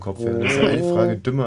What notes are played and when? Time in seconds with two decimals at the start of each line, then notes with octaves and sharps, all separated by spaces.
0.18 A#2
0.48 C#3
0.79 F3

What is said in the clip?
Kopf. Ja. Und das ist eine Frage dümmer